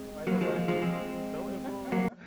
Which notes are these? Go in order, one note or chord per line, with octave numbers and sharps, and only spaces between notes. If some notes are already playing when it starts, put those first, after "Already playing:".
Already playing: G#3 C4
F#3 A#3
F3 G#3
F3 G#3
G#3 C4
F#3 A#3